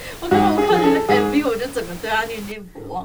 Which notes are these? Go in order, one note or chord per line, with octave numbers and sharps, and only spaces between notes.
G#2 F#4
G#4
F3
G#4
A4
G#2 G#4